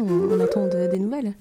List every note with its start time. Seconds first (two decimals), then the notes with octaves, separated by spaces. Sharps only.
0.08 F4
0.19 G4
0.29 A4
0.39 A#4
0.49 D5
0.53 C5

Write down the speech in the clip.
On, on attend de- des nouvelles.